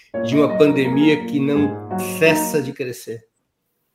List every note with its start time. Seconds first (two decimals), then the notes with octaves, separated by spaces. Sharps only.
0.14 A#2 C#5
0.32 D#5
0.49 F#3 D#5
0.67 A#4
0.85 A#3 A#4
0.92 G#4
1.00 A#4
1.20 A#2
1.55 G#2 G#4
1.91 F#3 F#4
2.26 A#3 D#4